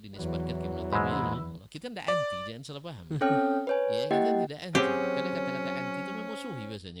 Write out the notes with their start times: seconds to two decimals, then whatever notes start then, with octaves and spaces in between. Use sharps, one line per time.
0.15 E2 E3 F#3
0.93 G#2 G#3 B5 E6
2.08 D5
3.21 C4 C#4 A4 C#5 G5 F6
3.67 B4 C#5 G#5
4.11 A#3 E4 G4 D#5 F#5 G5
4.75 F#3 C4 C#4 G4 G#4 C5 C#5